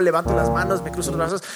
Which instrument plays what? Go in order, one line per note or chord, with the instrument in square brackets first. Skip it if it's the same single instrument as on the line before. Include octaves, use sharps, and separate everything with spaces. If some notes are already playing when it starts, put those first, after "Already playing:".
Already playing: [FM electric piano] F4
[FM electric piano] C#2 C#3 F3 A#3 [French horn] A#2
[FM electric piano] D#3 C#4 G#4